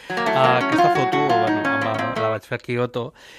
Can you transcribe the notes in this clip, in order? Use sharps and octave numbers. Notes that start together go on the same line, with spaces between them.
F#3
A#3
A2 A3
F#3 A#3
F#3 C#4
D#4
F#3 F4
A2 F#4
A2 F#4
F#3 F4
A2 D#4
A#2 C#4
A#2 C4
C#4
A#2 C4
A#2 A3